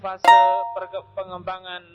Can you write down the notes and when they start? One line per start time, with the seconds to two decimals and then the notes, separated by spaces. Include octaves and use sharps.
0.24 F5 A#5